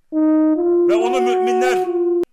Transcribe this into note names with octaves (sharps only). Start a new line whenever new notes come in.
D#4
F4
F#4
F4